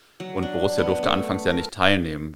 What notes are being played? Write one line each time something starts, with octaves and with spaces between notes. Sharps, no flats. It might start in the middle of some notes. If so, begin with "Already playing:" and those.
F#3
D4
B3
A3
A#4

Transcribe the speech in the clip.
und Borussia durfte anfangs ja nicht teilnehmen.